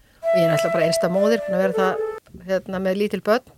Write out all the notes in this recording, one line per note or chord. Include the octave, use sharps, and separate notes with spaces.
E5
D5
D5
B4
A4
G#4
A4